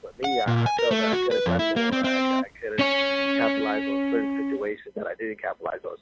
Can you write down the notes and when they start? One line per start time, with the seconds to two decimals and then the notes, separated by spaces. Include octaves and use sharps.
0.24 F#5
0.47 A#2
0.66 G#5
0.79 A#4
0.91 A3
1.12 F#4
1.31 B4
1.46 F2
1.59 E4
1.76 A#3
1.92 C4
2.04 C4
2.79 C#4 C#5